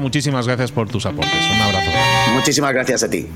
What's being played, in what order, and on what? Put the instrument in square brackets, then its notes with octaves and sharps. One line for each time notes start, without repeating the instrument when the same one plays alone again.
[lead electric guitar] G4
[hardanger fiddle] C#5 A#5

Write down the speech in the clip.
Muchísimas gracias por tus aportes. Un abrazo grande. Muchísimas gracias a ti.